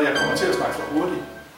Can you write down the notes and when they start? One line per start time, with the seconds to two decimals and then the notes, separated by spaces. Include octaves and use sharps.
0.15 D2 D#3 B4 C#5 G6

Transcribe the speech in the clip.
jeg kommer til at snakke for hurtigt,